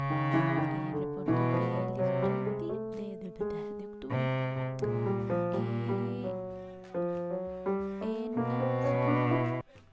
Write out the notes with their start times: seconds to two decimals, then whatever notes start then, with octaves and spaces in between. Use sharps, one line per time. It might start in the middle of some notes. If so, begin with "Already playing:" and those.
Already playing: C#3
0.10 D#3
0.33 E3
0.57 D#3
0.93 D3
1.28 B2 E3
1.52 F3
1.75 F#3
1.98 C3 F#3
2.22 G3
2.46 G#3
2.69 A3
3.40 G#3
4.11 C3
4.82 A#2 G#3
5.06 G3
5.30 F3
5.52 A#2 G3
5.89 G3
6.24 F#3
6.94 F3
7.30 F#3
7.66 G3
8.01 A3
8.36 B2 A#3
8.60 C4
8.84 C#4
9.07 D4
9.31 E4